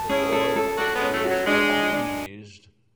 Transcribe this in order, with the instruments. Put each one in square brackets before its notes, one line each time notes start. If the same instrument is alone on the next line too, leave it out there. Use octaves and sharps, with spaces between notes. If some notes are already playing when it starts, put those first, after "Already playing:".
Already playing: [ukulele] A5
[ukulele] C#4 [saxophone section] E4 G#4
[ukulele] A4
A4
[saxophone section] D4 F#4 [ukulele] A4
[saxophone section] G#3 B3
[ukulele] C#4
[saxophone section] F#3 A3
[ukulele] F#4
[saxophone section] F#3
[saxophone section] G#3 [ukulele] D4
[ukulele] G#5
D4